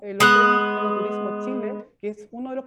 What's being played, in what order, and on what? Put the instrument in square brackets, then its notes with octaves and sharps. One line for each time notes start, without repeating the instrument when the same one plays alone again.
[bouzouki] G#3 B3 F#5